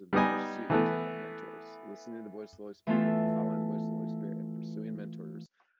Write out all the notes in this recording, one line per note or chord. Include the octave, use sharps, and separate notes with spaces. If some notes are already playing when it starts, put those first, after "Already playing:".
G3 B3 D#4 D#5 G#5
E3 A3 B3
E3 A3 B3 F4 A4